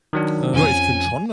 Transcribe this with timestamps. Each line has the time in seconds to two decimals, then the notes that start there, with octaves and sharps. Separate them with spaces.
0.13 D#3 F#3 D4
0.54 F2 F3 C#4 G#5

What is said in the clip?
ja, ich finde schon